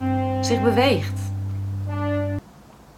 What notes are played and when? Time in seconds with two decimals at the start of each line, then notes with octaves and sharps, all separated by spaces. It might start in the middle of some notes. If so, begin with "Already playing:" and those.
Already playing: G2 C4
1.87 D4